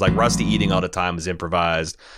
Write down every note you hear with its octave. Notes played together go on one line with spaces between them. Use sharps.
A1 E3 F#3